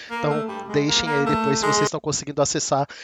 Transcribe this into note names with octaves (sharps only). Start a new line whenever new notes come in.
A#3
A3
G3
G#3
A#3
A#3
A3
G#3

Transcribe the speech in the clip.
Então deixem aí depois se vocês estão conseguindo acessar